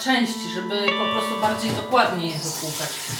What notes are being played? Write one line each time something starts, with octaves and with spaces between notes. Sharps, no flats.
A3 B5
C#5 D5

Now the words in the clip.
części, żeby po prostu bardziej dokładnie je wypłukać.